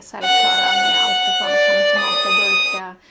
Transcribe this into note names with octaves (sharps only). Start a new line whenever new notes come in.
F#5
F#5
D5
D#6